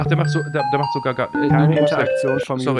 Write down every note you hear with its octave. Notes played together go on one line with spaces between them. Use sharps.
D3
G6
G#5
A#5
D4
D#3
D5
C5
B4